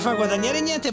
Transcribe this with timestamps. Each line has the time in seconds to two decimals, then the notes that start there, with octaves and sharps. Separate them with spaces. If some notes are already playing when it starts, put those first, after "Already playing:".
Already playing: G2 G3 C#4 E4 G#4
0.12 D#5
0.25 C#5
0.38 B4
0.50 A#4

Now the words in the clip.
fa guadagnare niente,